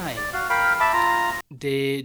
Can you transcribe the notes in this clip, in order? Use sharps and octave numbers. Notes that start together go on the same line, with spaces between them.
D5
F#4 F5
A#4 F5 G5 B5
E5 A5 B5 D6
F4 A#5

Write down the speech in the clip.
a él de,